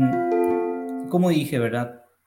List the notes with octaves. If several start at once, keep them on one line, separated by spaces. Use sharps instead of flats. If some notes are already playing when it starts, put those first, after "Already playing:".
Already playing: C4 F5
F4
A4
C4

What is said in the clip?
como dije, ¿verdad?